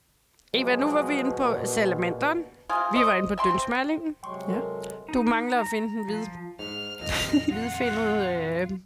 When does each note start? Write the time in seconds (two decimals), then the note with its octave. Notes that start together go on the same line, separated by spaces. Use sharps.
0.54 B2 F3 F#3 G#3
1.36 A#1 A#2
2.69 C3 F4 G#4
2.94 C5 D#5
3.38 E5 G5 C6
3.51 C4
4.23 C3 F#3 G#3 G5 C6 C#6
4.48 A4 A#4 C6
5.09 D#4
5.59 A#5
6.08 F3
6.59 G#2 F6
7.00 D#1 F2 D#5 F6
7.50 F4 F#5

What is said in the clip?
Eva, nu var vi inde på salamanderen. Vi var inde på dønsmærlingen. Ja. Du mangler at finde den hvide, hvidfindet øh,